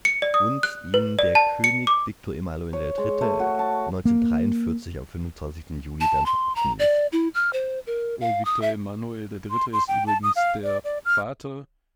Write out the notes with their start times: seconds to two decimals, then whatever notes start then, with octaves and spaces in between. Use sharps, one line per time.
0.05 C#7
0.22 D5
0.34 D#6
0.63 F#6
0.94 B4
1.19 D5
1.35 A5
1.64 C#7
1.87 D6
2.73 C#5
2.98 G#3
3.21 A3
3.40 F#4
3.59 A5
4.05 A#3
6.01 A5
6.26 C6
6.56 A#5
6.79 D5
7.12 E4
7.34 F6
7.53 C5
7.87 A#4
8.21 F5
8.45 D#6
8.62 E5
9.51 C6
9.73 C6
9.88 G5
10.07 A5
10.23 D#6
10.36 F5
10.63 D5
10.85 D5
11.05 F6